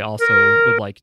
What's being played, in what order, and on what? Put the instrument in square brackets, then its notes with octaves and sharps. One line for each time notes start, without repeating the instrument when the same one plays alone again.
[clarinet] A#4